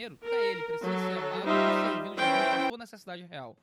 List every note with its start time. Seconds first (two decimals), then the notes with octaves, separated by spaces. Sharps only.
0.24 A#4
0.82 F#3 A4
1.44 G3 D#4 F4 C5 E5
2.18 E3 C#4 C5 E5 G5